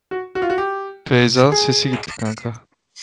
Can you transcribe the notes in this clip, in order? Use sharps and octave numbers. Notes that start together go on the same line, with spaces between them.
F#4
F#4
F4
F#4
G4
G#4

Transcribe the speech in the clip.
Beyza'nın sesi gitti kanka.